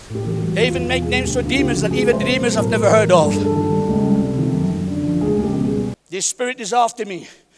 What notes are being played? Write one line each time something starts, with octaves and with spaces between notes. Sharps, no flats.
A2
G4
E3 G4
F#4
G3
E2 F4
E2
F4
B2
G#4
G3
D2 G4
D2
F4
C#3 G4
F3 F#4
C#2 G#4
C#2
C5
B2
F#3
A4
A2 A#4
A2
E3
G3
G2 A4
G#4
G2 A4
D#3
G3
C#2
G3
C3
D#3
F#2
F#2
D3
F3
C#2 G#4
C#2
G4
B2
G#4
G3